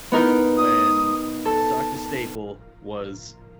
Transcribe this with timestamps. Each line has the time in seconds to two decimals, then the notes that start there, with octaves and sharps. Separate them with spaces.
0.12 B3 D#4 E4 A#4
0.57 D#6
1.45 A4 A5